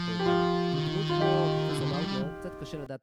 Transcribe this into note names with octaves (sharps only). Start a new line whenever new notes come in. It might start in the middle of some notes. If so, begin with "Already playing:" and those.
Already playing: F3
G4
F4
D#3
F4
D#4 G4
D3
D3
F3
G3